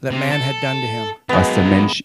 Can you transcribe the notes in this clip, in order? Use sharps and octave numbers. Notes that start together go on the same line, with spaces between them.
C3
A4
F#3 G#3 A#3 B3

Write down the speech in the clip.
that man had done to him. was der Mensch